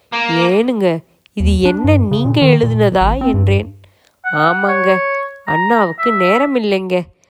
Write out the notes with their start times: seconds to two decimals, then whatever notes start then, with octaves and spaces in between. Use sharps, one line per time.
0.12 A#3
1.40 D#2
1.65 D4
1.84 G2
2.11 C#3
2.25 A#2
2.42 D#3
2.63 A#2
3.01 G#1
3.21 C4
3.34 G2
4.25 F#5
4.68 C#5
5.47 A#5
5.99 E5